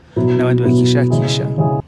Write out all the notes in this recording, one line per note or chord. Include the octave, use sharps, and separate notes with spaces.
B2 F#3 B3 E4 B4
B2 F#3 B3 E4 B4
C#3 G#3 E4 G#4
C#3 G#3 E4 G#4